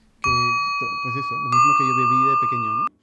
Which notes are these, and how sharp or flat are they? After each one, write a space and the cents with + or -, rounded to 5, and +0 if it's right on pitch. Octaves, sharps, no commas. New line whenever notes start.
D6 -45
D6 +40